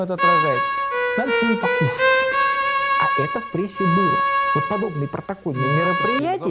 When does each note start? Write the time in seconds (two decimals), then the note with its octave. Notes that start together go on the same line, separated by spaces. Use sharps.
0.20 C#5
0.55 C#5
0.92 B4
1.27 A#4
1.63 B4
1.98 C5
2.34 C#5
3.77 C#5
5.57 C#5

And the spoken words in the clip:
это отражает? Надо с ними покушать. А это в прессе было. Вот подобные протокольные Ну, мероприятия,